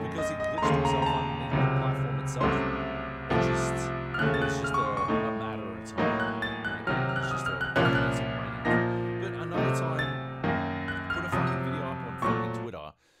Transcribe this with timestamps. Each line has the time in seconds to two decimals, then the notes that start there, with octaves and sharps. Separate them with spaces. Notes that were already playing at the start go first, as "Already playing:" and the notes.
Already playing: F#2 D#3 A3
0.18 D#5
0.40 D#5
0.58 A#5
0.62 D#2 C#3 A3 C6
0.85 A#5
1.02 A#5
1.06 A5
1.51 C#2 C3 D#3 F#3
2.41 C2 C3 F#3 A3 C#4 C6
3.30 C2 C3 F3 A3
4.14 F6
4.19 D#2 C#3 A3 F#6
4.34 A6
4.42 F#6
4.64 F6
4.74 C#6
4.86 C6
4.97 C#6
5.08 A2 A3 D#4
5.98 A2 F#3 A#3 D#4
6.20 F#6
6.42 A6
6.65 F#6
6.87 C3 D#3 F#3 F6
7.09 F6
7.16 F#6
7.23 F6
7.31 D#6
7.46 F6
7.61 F#6
7.76 C2 A#2 F3 A#3 C#4 F#6
7.85 F6
7.95 F#6
8.65 A#2 F3 A#3 D#4 A#6
9.54 C3 F#3 A3 D#4
9.99 A6
10.44 F#2 D#3 A#3
10.88 F#6
11.10 F6
11.32 F2 C3 F#3 D#6
12.22 A#2 F#3 A3 C#6